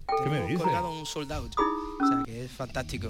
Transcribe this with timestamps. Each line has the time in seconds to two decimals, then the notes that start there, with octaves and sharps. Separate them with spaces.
0.09 A4 G5
0.64 A#5
1.57 D#4 E4 G#4 B5 D#6
2.00 C#4 E6